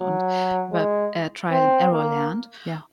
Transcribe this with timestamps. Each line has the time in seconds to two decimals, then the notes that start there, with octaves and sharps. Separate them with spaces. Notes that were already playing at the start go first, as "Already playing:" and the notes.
Already playing: F#3
0.72 G#3
1.51 C4
1.91 A#3